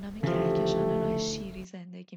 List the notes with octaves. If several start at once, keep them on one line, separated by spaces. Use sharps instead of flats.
D2 C#3 E3 F3 A3 G4